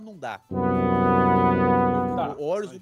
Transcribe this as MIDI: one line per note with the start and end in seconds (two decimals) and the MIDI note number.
0.52 2.31 36
0.52 2.31 42
0.52 2.31 59